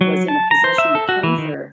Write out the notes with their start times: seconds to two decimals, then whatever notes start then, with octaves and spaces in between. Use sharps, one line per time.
0.01 F#3
0.28 A5
0.51 A#5
0.64 C5
0.78 E5
0.95 A4
1.09 F#4
1.23 E3
1.38 D#3